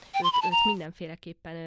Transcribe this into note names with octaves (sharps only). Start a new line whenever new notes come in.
G5
C6
B5
A5
A#5